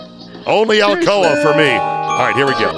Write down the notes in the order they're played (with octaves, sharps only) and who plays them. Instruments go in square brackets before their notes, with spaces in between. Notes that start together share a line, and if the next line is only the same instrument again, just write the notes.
[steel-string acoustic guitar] D4 [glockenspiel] F#6 G6 D#7
[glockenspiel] G#5 C#6
[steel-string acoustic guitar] D#3 G4
[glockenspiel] C#6 D6 D7
[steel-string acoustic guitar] A#3 C#5 [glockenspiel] D6 G6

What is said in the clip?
Only Alcoa Seriously. for me. All right, here we go.